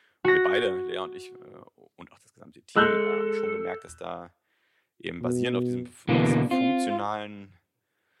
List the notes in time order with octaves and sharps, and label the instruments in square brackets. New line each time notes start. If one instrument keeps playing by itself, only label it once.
[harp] F#4 A#6
[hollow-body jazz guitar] G#3 [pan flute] A4 [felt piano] E6 F#6 G6
[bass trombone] B2
[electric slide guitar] B2 D3 A#3 [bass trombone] E3
[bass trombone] C4 [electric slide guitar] F4